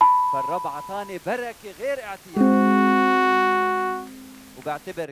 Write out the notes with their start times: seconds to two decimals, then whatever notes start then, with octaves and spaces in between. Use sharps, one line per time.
0.01 A5 B5
2.36 G#3 C4 F#4